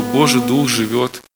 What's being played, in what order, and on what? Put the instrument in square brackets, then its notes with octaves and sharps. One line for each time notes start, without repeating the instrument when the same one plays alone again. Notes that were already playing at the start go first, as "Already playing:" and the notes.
Already playing: [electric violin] B3